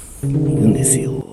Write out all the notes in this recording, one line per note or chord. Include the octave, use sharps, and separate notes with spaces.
C#3
D#3
C#3
B2
C3